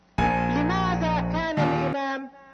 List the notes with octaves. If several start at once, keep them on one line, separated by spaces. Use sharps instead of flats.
A#1 A#2 G#5
D#2 A#2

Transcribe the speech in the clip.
لماذا كان الإمام